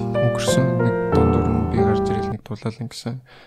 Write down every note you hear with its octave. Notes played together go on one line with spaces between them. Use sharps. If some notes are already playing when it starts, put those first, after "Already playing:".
Already playing: A#2 G3
D5
A2 F3 C5
A#4
E2 D3 G3 A4
A2 G3 G4
G4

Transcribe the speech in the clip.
өнгөрсөн нэг дундуур нь би гарч ирэл нэг тулаалan гэсэн.